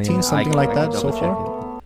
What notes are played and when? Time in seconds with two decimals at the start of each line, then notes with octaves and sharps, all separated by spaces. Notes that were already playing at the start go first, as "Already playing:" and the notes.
0.08 B3
0.51 F#3 A#3
1.10 A3
1.46 B3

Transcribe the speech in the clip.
18, something c- like I that so far? it,